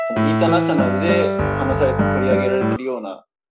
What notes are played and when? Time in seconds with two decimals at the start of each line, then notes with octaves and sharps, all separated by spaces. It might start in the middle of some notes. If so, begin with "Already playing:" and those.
Already playing: E5
0.16 A2
0.48 E3
0.78 G2
1.08 G3
1.39 G1
1.70 G1
1.99 G2
2.31 G3
2.61 A2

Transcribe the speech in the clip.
そのインターナショナルで話され、取り上げられてるような、